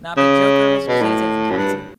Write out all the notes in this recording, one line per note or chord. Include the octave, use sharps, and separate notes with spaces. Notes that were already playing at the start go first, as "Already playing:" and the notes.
C#3
B2
A2
F#2
G2